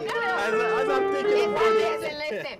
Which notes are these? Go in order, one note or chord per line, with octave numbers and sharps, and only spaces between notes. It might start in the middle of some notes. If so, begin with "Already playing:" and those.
A2 A#4
F3 A4
F#2 G4
D3 F3 G#4
A2 A4